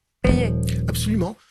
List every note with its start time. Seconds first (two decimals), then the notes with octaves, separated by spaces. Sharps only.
0.24 D#1 B1 F3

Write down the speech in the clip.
payez. Absolument.